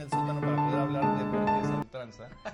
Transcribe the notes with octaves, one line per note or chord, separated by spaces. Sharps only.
D3 A5
D3
A5
D3
G#3 A5
G#3
A5
D3